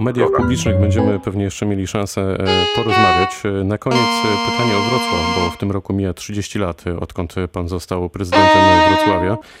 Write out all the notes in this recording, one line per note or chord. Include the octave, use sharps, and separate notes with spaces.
G4
E2 G2 B3 B5 F6
E3
F#2 C#5 C7
C4 B4 G5 G#5
G#4
F#4
A#3 C6
D#4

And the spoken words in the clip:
mediach zgoda. publicznych będziemy pewnie jeszcze mieli szansę e, porozmawiać. Na koniec pytanie o Wrocław, bo w tym roku mija 30 lat, odkąd pan został prezydentem Wrocławia.